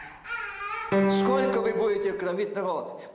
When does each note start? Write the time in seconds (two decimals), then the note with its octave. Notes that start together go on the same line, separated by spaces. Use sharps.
0.92 G3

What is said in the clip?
Сколько вы будете кормить народ?